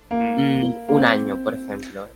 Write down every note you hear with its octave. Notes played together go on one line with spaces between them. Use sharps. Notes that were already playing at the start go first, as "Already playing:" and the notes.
A#3
A#3
C4